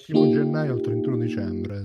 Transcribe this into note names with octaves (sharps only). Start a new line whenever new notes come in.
A#3 D#4 F4 G4